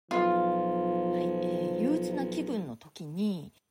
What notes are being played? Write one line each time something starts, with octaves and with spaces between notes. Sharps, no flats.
B1 F3 F4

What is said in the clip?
はい、えー、憂鬱な気分の時に